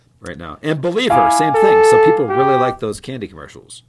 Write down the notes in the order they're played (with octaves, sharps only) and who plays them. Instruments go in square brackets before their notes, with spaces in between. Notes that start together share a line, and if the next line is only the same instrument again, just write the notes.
[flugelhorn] E4 [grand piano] F5 G#5 D6
[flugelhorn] A4
G4